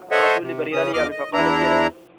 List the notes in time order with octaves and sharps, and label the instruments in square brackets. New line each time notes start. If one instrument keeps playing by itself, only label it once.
[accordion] A4 C5 C#5 D#5 E5 F#5
C3
C#3 C#4 D#6
E2 F3 D#5 D6 F6
D#5
E2 D4 E4 A#5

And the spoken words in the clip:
رسول بريران يا فقال نجده